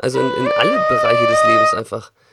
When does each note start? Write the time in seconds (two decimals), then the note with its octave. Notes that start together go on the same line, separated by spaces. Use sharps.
0.16 B4
0.46 D5
0.75 D#5
1.04 D5
1.33 D#5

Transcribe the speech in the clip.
Also in, in alle Bereiche des Lebens einfach.